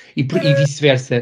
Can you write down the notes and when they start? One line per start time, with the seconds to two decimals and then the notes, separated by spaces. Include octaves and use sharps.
0.34 E5
0.44 C#5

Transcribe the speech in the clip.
e, e vice-versa.